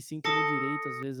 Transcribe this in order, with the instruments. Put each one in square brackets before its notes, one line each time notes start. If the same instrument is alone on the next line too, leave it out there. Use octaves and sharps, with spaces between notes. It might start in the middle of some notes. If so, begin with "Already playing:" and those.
[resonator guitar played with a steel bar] A4 [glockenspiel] D#6 A#6 C#7